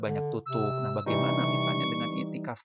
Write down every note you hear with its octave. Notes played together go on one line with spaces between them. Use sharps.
D3
C3 E6
C3 E3 G3 D#4 C#6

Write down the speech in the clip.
banyak tutup. Nah, bagaimana misalnya dengan iktikaf